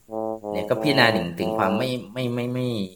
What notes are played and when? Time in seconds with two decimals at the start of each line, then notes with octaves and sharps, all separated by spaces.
0.10 A2
0.43 G#2
0.75 A2
1.39 A2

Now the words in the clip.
เนี่ยก็พิจารณาถึงถึงความไม่ไม่ไม่ไม่